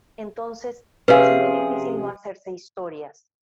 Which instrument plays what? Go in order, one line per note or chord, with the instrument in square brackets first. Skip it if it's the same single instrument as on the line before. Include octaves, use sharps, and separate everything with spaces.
[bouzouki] C3 F3 G#4 [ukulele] C#4 E5 F5 [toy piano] B4